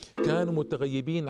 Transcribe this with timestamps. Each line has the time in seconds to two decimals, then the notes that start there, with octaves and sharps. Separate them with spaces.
0.18 A3 C#4 E4 F4 A4 B4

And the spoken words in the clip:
كانوا متغيبين